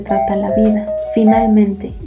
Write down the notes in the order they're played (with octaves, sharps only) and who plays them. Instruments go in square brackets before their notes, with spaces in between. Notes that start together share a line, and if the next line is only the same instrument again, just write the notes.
[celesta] E5 G5
D#5
C5 E5
D#5
D#5
D#5
E5 G5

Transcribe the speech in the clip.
trata la vida. Finalmente,